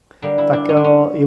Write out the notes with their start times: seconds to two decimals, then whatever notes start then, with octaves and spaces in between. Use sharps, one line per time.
0.22 D3 G3 A#3 D4
0.38 E4
0.53 D4
0.69 C#4
0.77 D4
0.84 C#4